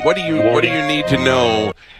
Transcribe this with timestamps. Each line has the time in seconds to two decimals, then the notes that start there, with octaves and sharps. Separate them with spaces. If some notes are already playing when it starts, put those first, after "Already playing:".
Already playing: D#5 F#5
0.32 C5 D#5
0.66 C#5 F5
1.00 F#2 F3 C4 D#4 C5 D#5
1.34 A#4 C#5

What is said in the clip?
What do you what do you need to know?